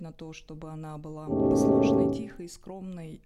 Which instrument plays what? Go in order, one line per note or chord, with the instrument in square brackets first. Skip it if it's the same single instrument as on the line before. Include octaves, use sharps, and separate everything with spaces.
[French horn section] D#2 G#2 B2 A3 C#4 G4